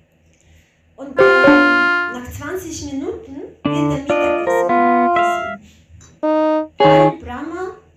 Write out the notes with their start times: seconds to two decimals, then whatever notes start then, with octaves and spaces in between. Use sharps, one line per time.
1.19 F4 G4 C5
1.44 D4 C#5
3.65 D3 D4
4.10 D4 F4 D5 D#5
4.47 F3 A#4
4.69 B3 F4
5.16 E5 F5
6.23 D#4
6.80 D#3 G#4 C#5